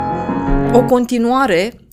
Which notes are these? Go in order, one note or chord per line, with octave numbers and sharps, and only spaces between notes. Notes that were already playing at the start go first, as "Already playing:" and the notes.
Already playing: F1 G#5
F3
F#2
C#3
A#3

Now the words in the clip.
o continuare